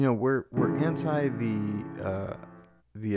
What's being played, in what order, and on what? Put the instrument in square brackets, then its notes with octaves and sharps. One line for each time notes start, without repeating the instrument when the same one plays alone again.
[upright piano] F2 A2 [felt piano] C#3 E3